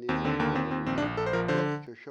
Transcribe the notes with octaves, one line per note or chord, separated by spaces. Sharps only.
D#2 C4
D3 C4
D#2 A#3
D#2 C4
D#2 C4
A#1 C4
D4
A#1
A#1 A4
C5
F3 A#4
D3 C5